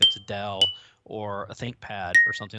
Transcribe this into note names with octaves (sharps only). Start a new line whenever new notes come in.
G7
F#7
A#6